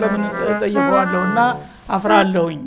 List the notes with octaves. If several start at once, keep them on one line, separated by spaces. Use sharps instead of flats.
E2 C3 F3 G3
G#3
G3
G#3
C#4
C4
D4
D2 D3 F3
E4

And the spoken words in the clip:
ለምን ጠየፈዋለሁና አፍራለሁኝ